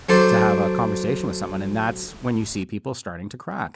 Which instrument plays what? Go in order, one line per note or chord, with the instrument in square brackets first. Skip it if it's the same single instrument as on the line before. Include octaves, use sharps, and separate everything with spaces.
[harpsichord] F#3 D4 A4 C5 D5